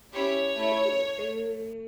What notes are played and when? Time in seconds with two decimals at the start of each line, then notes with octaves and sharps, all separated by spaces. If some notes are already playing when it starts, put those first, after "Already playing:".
0.13 C#4 E4 G4 C#5
0.55 A3 E4 A4